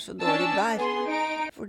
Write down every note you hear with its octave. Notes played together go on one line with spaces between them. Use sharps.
C#4 D4 A5 E6
B3 G#4 C6
D#4 D7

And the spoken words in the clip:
så dårlig vær. For